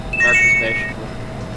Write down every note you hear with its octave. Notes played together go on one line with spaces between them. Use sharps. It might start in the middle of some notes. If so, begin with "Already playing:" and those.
E7
A#6
E7
C#7